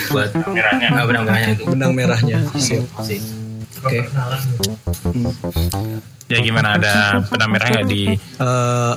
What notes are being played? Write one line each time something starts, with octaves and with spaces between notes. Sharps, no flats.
D3
C3
E3
G3
F3
C4
B3
B3
G3
A3
F3
F3
F3
D3
E3
D3
D3
C3
C3
B2
A2
G2
A2
G2
A2
F2
F2
F2
F2
E2
F2
G2
A2
B2
D3
F3
A3
B3
B3
G3
A3
C4
B3
A3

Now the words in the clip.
buat merahnya. ah, benang-benangnya itu. benang merahnya. Siap. Oke. Hmm. Ya gimana ada benang merah nggak di Eh,